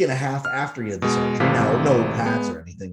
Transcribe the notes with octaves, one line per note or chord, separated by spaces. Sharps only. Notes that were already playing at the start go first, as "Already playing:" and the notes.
F6
B2 G#3
G#1 C3 E3 A3 F5 B6
G#3 B3